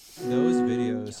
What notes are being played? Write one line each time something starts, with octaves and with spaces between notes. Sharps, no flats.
B3 F#4